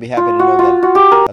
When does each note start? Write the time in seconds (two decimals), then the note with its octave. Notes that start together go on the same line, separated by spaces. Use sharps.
0.17 F4
0.39 F#4
0.59 F4
0.83 F#4
0.95 G4
1.12 A#4